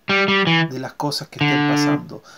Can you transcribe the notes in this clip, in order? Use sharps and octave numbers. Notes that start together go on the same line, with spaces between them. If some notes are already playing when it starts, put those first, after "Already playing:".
G3
G3
E3
D3